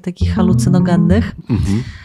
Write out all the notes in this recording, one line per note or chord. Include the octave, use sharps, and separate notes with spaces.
F2
A3
B2
C#3
F#3
G#3
F2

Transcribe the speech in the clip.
takich halucynogennych, mhm.